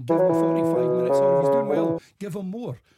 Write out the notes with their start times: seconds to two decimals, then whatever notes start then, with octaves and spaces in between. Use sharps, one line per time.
0.10 E3
0.19 F#3
0.29 E3
0.75 B2
1.09 C#3
1.42 C#3
1.69 D3
1.76 E3